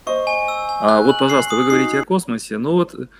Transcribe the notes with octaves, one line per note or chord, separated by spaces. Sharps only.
C5 D#5 C#6
G#5
E6
G#5
F#6
F#7
C7
D#6
D#4 F#4 C7